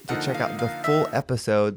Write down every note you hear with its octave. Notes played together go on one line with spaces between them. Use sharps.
D3 F3 A#3 D#4 F#5
F5
F5
E5